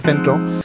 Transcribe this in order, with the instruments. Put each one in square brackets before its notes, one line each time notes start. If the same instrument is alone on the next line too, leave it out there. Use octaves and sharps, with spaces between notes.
[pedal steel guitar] F3 G#3 C4 D#4 F#5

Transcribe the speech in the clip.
centro,